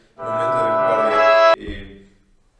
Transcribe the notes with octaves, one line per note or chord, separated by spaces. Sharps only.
D4 G4 B4 E5
E4 G#4 C#5 E5